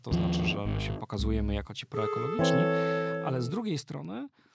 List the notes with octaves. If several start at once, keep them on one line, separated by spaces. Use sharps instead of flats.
D#2 F3
G#1
C2
G#4 A4
E3 C4 C#5